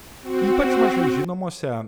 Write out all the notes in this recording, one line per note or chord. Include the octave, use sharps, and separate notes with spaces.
C4 F#4